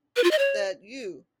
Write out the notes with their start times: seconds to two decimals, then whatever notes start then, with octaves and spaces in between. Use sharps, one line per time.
0.16 B4
0.24 F4
0.31 D#5
0.38 C#5